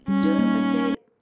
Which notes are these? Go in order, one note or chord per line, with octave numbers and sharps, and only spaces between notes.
G3 C#4
D#4
A#3